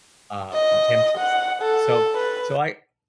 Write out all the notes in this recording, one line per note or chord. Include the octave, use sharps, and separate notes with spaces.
D#5
F#5
A4
B4